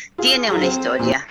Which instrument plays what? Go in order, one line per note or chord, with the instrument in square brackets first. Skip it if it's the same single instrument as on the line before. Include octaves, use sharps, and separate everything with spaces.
[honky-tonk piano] F4 G#4
[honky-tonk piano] F#3 A3 F4 [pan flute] G#4
[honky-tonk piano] C4 [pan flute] C5
[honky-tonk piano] A#2 E3 C4